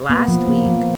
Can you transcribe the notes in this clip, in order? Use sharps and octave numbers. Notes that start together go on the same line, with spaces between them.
A#3 B3
F3
A#3
F3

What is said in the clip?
last week